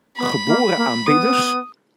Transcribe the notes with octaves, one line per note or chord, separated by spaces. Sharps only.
B3 B5
A#3
A#3
B3 D#6